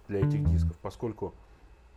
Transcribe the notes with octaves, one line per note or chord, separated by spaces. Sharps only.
D3
E2